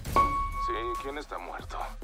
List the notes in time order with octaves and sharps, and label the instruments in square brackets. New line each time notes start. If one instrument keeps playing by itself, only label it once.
[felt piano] C#6